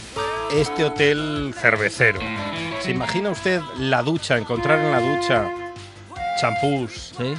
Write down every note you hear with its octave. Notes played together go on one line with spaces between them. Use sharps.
A4 A#5 D6 D#6 G6
D4 A4 F#5
F#6
A2
G#2 D4
E3
E4 C#5
F#3
A3 A#5
F4
F5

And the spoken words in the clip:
este hotel cervecero. ¿Se imagina usted la ducha, encontrar en la ducha champús, Sí.